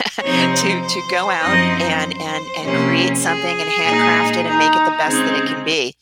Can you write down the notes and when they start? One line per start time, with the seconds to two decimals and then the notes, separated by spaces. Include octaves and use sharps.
0.22 C3 F3 C4 D#4 C#5
0.52 C5
0.83 C5
1.43 F#2 F3 C4 D#4 D#5
1.73 C5
2.63 C3 F3 A#3 C#4
3.24 G#4
3.84 A#2 G#3 D#4
4.45 D#4
5.06 C#3 G#3 C4 D#4